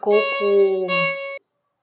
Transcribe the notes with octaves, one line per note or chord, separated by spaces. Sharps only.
C#5
C#5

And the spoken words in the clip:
колко